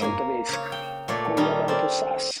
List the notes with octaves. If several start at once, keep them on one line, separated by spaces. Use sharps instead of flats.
A#3 C#5 G#5
C#3 C#5
G5
A#2 A3 C#5 D5
D#3 G3 C#4 D#4
C4 C#4 D5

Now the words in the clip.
sätt och vis hon jobbade på SAS.